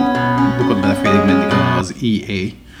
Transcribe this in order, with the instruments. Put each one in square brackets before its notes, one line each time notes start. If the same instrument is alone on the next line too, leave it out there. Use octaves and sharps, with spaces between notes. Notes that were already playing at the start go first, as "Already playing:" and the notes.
Already playing: [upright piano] B3 [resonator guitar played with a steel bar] C#4
[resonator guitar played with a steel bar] B2
C#4
C#4
C#4
G#3
C#4
B2